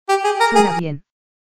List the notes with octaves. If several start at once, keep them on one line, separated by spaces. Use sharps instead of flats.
G4
G#4
A#4
G#4